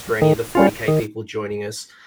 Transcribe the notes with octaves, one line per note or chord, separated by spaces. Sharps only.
D#3
G3 C#4 F4
D#3